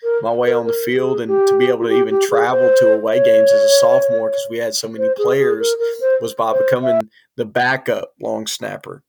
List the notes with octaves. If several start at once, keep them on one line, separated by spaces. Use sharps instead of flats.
A#4
A#4
A#4
G#4
G4
F4
G4
G4
G#4
C5
C#5
C5
G#4
G#4
A#4
A#4
C5
C5
E5